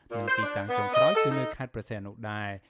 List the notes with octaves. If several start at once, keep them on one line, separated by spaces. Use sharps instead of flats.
A#2
C5
D4
B3
D#5
A4
D#4